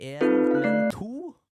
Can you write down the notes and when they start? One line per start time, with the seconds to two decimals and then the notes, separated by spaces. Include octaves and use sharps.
0.21 C4 D#4 F4 A4 B4
0.51 F5 F#6
0.64 A3 D5 C7